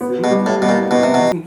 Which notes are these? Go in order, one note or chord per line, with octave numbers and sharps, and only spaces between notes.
B3
B2
G3
A2
B2 G3
A#2
B2 B3
C3
B2